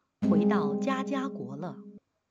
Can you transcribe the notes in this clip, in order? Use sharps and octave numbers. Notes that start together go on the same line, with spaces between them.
G3 G#3 C4